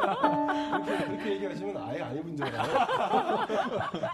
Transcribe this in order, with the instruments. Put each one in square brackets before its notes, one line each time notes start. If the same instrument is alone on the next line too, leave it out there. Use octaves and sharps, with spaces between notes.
[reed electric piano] D4 D#5 A5